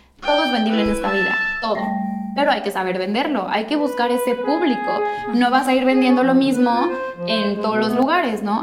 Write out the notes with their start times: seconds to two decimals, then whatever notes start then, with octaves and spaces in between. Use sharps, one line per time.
0.23 G5
0.69 E4 B4
1.03 E5 A5
1.75 G3 A3 G5 A5 A#6
3.77 B4
4.44 G#4
4.98 G#4
5.91 G#4
6.06 C#4
6.21 F3
6.42 D3
6.54 B4
6.73 F4
6.88 C5
7.16 F3
7.27 C5
7.54 G#3
7.68 B2
7.85 B3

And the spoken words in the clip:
todo es vendible en esta vida, todo. Pero hay que saber venderlo, hay que buscar ese público. No vas a ir vendiendo lo mismo en todos los lugares, ¿no?